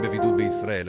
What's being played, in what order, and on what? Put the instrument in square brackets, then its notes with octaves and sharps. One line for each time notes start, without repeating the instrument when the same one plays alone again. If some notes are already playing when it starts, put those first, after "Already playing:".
Already playing: [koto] D#3 G3 G4 [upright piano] A#4
[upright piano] F4